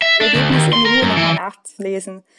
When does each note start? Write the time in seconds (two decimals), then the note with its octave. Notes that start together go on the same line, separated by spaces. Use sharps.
0.02 E5
0.21 D4
0.35 D2
0.51 D#2
0.73 C6
0.85 A#4
1.02 F#2
1.17 E3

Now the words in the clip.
die Ergebnisse in Ruhe nochmal nachzulesen.